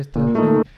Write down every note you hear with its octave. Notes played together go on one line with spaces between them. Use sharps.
A#2
A3 D#4